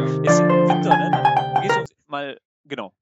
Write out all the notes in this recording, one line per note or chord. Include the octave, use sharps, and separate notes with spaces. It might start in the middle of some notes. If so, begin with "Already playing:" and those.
Already playing: C3 D#3
D2 D3 F3 D5
C5
G5
G#5
D2 C3 G5
G#5
G5
G5
A#4